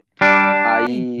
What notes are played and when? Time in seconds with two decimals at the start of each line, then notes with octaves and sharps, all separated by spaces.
0.21 G3 D4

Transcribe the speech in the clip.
Aí.